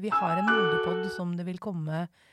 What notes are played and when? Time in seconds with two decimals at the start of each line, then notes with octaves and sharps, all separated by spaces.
0.12 G#5 E6
0.47 F#4 A4 D6 F#6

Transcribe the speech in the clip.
Vi har en moderpod som det vil komme